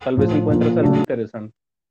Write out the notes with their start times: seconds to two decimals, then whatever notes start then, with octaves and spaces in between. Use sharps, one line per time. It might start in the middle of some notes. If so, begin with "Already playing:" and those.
0.17 A2 F3 A3
0.49 A#2 F3 A#3
0.82 C#3 F#3 A3 D4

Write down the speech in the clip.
Tal vez encuentres algo interesante.